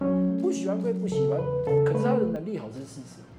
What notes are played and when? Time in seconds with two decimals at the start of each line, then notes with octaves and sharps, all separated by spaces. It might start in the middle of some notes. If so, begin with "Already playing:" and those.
0.01 F#3 C#4
0.29 A3
0.56 F#3
0.84 F#3
1.12 C#3 A4
1.39 E2 B4
1.67 C#3 A4
1.94 A3 B4